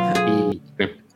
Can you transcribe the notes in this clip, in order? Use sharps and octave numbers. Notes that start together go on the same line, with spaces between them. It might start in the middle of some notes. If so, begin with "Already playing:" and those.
Already playing: B2 F#3 B3 F4 F5
G#4 G#5